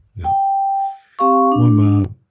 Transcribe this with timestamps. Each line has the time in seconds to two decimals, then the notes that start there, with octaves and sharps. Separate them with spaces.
0.24 G5
1.19 C4 G4 F5 C#6
1.52 D4